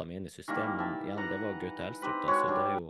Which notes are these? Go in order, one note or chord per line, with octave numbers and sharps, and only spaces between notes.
D#3 E3 G3 A#3
E5 A5
B4 F#5 A#5
C4 D#4 G4 B4
G#3 F#4 C#5
G3 D4 G4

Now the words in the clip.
dem inn i systemet, men igjen, det var Gaute Helstrup, da, så det er jo